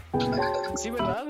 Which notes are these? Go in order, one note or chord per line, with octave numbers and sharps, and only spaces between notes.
F#1 A#2 B3 E4 G#4 G5
F#4 G#4 C#5 G5 A5 C6
D#1 E5 B5 E6 F#7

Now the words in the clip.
Sí, ¿verdad?